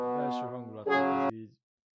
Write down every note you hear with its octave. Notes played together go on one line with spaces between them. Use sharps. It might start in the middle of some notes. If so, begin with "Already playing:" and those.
Already playing: B2 B3
C#3 F#3 C#4 G#4